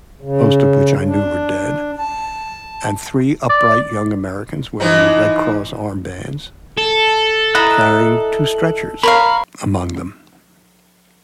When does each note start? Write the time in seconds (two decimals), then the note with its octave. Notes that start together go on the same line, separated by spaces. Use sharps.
0.21 C#3
1.07 D4
1.98 A5
3.50 D5
4.80 E3 F3 D#4
6.78 A4
7.55 E4 D#5 A#5 F#6
9.03 A#4 C#5 F5 B5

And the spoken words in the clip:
most of which I knew were dead, and three upright young Americans wearing Red Cross armbands, carrying two stretchers among them.